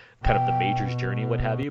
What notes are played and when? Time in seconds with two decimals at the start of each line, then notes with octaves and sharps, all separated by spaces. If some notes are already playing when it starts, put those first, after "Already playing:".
0.23 B2 G5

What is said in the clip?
kind of the Major's journey, what have you.